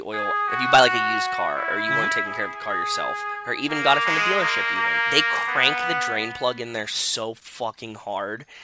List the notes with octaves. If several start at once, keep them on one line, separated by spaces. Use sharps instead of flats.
G#4
F#4
E4
G#4
A#3
G#3
A#3
A#3
B3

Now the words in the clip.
oil, if you buy like a used car or you weren't taking care of the car yourself, or even got it from a dealership, even they crank the drain plug in there so fucking hard,